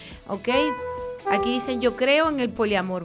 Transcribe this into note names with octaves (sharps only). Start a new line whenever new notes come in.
B4
G4